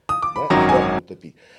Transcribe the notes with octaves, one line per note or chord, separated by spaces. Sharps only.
D#6
D6
B5
G#1 F#2 D#3 F#3 A#5
G#5